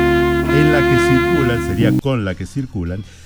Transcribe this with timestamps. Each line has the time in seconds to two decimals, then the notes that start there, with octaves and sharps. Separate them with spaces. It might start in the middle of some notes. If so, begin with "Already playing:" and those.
Already playing: D2 D3 A3 C4 F4
0.46 F4
1.79 C3 G3 C4 D#4